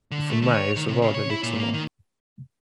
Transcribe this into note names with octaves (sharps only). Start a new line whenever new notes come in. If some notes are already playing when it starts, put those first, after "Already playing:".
D3
A3
D3
C#5
D#3
C3
C#3
C#5
E4
A#2
A#3
D#3